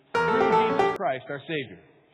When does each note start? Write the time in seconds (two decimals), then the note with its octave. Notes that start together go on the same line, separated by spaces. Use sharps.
0.14 E2 A#4
0.28 A3 A4
0.41 G4
0.51 A#1 A4
0.70 C#4
0.79 G4